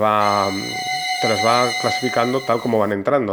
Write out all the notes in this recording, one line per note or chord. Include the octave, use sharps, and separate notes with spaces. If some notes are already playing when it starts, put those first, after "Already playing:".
F#5 B6 C7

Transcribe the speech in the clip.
va, te las va clasificando tal como van entrando.